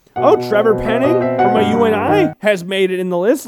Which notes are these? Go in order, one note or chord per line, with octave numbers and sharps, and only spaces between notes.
B2 F#5
B2
C4
B2
C4 E5
B2 D#5
C4 E5
B2 F#5
G2
G2
G2
D#3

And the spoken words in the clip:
Oh, Trevor Penning from a UNI has made it in the list.